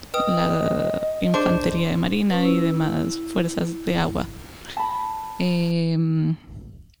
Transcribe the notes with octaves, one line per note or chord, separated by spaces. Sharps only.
B4 D#5 G5 D#6
D4 G#4 C5 D6
C#4 B4
E4
A5 B5